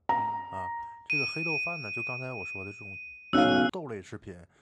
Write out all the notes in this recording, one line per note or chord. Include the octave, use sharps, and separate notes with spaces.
A#5
D#7
B1 C#4 F5 E6 F#6